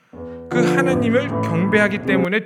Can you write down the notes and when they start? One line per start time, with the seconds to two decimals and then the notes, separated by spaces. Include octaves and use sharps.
0.13 E2
0.51 D3 F3 B3
0.89 A1
1.28 A2 E3
1.66 E1
2.05 C3 G#3 C4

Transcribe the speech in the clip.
그 하나님을 경배하기 때문에